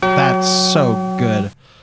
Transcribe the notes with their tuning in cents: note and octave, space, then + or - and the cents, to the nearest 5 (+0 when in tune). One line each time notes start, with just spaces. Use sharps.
F#3 +0 G5 -45 D6 -45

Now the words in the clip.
that's so good.